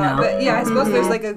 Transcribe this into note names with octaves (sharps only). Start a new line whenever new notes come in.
G3 B4 C#5
D3 E3 A#3 D#4
A4 A#4 C5 G#5
F4 A#4 D#5 A#5 C#6